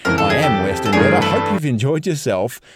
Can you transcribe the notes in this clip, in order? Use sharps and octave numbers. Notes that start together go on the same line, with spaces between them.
F2 C#3 E3 A#4
A4
G#4
G4 A4
A4
G2 E3 A3 D4 G#4 A#4
A4 B4